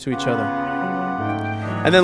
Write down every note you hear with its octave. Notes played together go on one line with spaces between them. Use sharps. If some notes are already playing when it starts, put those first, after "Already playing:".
C#3 B3 F4 G4 F#5
F#3
G#2 A3 D#4 G5
E3 F#3 D4 C#5 D#5